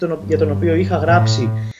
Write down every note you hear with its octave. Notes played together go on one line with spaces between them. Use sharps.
G2
A2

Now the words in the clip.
για τον οποίο είχα γράψει